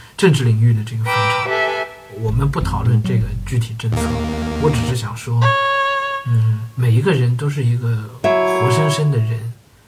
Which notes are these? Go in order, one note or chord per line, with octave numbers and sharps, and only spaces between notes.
B4 G5 A#5 D6 E6
G4 A4 B4 E5 G#5
D1 G#1
G#1 F2
G#2
F#3
F#1
D#2 A#3
C#5
F#3 E4 C#5 E5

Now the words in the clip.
政治领域的这个范畴。我们不讨论这个具体政策，我只是想说，嗯，每一个人都是一个活生生的人，